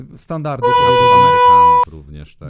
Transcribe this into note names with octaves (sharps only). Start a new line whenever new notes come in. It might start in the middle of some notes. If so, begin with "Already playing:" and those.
B4